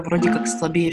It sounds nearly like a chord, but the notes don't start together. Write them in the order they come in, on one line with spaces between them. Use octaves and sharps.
A#3 F4 A3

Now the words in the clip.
вроде как слабее